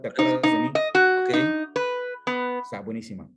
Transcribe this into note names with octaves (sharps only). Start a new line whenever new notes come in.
D#4
D#4
D#5
F#4
D#4
B4
B3